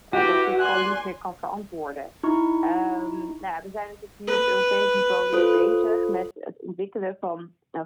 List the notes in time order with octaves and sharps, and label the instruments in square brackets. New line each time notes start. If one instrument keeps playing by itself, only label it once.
[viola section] E4 B4 [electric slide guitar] F#4 [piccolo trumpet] G4
[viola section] D5 G#5 C6 [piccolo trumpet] F#6
[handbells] D#4 E4 C#6
[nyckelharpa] B4
[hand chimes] F4 A4 C5